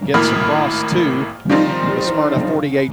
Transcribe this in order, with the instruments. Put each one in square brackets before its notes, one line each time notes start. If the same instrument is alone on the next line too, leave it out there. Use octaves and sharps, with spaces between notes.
[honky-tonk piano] G#1 A2 A#3 B5 D#6 F6
D#3 F3 G3 C4 D#4 C5